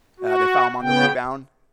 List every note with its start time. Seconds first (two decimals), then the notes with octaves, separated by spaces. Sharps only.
0.20 F#4
0.82 C#3 B3 G5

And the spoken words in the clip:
Uh, they foul him on the rebound,